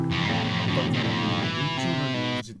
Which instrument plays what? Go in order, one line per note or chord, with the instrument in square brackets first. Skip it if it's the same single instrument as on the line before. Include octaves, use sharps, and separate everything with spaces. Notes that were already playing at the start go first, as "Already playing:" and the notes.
Already playing: [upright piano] C3 E3
[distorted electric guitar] F2
G#2
[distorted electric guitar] F2 [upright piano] A2 C3
[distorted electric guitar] E2
F2
[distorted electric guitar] F2 [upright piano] B2 D3
[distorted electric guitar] E2
[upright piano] A2 C3
[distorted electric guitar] E2
[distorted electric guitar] F2 [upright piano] A2
[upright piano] G#2 B2
[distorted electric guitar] E3
C3
[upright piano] G#2 [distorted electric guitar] B2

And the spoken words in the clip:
이렇게 어떤 사람이 뭐 물줄을 굳이